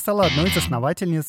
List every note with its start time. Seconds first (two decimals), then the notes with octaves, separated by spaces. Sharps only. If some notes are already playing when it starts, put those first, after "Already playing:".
0.23 E2
0.46 E2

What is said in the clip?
стала одной из основательниц